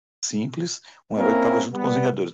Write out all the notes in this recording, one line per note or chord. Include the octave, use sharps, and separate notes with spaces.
A#3 C4 C#4 E4 A#4
G3 B3